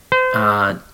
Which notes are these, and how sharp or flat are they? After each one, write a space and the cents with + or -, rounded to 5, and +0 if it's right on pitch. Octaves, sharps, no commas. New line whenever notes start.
C5 -35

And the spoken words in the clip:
Uh,